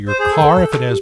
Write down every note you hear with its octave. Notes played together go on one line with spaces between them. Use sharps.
C5
G#4
A4